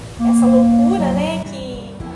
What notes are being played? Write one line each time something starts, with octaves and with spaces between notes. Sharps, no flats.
A#3
F#3